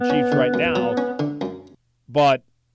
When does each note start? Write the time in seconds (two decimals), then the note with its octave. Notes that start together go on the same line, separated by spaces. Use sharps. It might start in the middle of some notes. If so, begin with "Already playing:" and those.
Already playing: B3
0.10 C#4
0.32 D3
0.54 F#2
0.76 F#3
0.97 C#4
1.19 D3
1.41 F#2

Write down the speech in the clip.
Chiefs right now. But